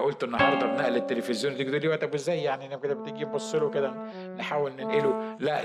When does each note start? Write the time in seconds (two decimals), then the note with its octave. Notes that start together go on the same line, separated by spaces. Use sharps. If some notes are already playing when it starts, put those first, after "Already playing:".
0.39 G3 C#4 C5 C#5 F5
2.88 A3
4.12 F#3
4.81 A3